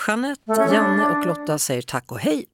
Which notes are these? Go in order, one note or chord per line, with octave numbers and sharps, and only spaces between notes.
A3
C#4
D4